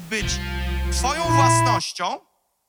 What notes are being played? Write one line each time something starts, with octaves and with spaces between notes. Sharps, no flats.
C2 F3
A#1 E4